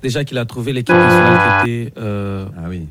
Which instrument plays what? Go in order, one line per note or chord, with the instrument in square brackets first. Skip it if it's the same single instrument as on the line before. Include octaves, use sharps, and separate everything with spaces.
[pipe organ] G2 B4 G#5 [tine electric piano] F3